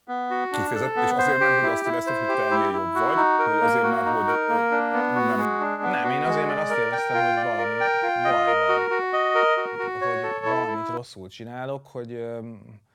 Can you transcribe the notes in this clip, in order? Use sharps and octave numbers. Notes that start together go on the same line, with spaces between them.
B3
F#4
D4
A4
B3
C5
G4
E4
E4
C5
G4
E4
E4
F#4
D#4
A#4
A#3
F#4
D#4
A#4
A#3
D4
B3
F#4
G#3
D4
B3
F#4
G#3
D5
A#4
G5
F4
D5
A#4
G5
F4
D#5
A#4
F#4
F#4
D#5
A#4
F#4
F#4
C#5
A4
E4
E4